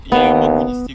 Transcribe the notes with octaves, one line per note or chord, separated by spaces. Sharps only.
D#2 B3